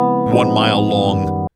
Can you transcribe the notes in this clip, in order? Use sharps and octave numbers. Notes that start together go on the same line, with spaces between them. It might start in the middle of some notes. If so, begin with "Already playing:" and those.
Already playing: C#3 F3 G#3 B3 C4 E4
A2 F3 G#3 C4 D#4
F#2 D#3 G3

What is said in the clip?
one mile long